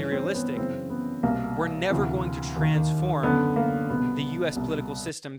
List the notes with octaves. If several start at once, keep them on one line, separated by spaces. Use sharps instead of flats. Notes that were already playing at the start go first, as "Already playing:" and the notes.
Already playing: G2 E3 C#4
C4
B3
F#2 C#3 E3 C4
B3
C2 B2 A#3
D2 C3 E3
D#2 D#3
F#2 D3 B3
A#3
C2 B2 B3
C2 B2